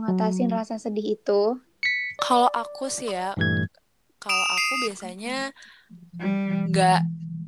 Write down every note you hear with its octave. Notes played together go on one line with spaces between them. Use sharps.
F#3
B6 C#7
D5
G2 A#2 E3 G3 A3 G#6
D#6 D7 E7 F7
C7 D7 D#7
G3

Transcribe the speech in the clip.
ngatasin rasa sedih itu? Kalau aku sih ya, kalau aku biasanya nggak